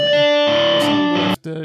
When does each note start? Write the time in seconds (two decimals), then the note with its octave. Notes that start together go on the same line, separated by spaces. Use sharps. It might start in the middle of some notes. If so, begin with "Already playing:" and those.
Already playing: D5
0.13 D4
0.47 A2
0.81 D4
1.15 F#3